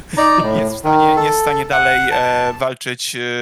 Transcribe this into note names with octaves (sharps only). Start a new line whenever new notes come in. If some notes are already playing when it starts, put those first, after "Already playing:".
D#4 D5 A#5
A2
D#3
A4
F#5
A5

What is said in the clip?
jest w stanie, jest w stanie dalej e, walczyć e,